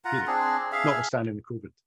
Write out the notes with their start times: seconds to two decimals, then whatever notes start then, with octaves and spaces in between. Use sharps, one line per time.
0.05 F4 F#5 A#5
0.27 C4 D4 G#4
0.72 G#4 E5 F5